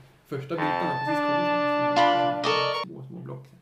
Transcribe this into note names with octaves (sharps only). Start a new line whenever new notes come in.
F2 A5
D4
F4 B4 B5
A4 A#4 D5 D#5 C#6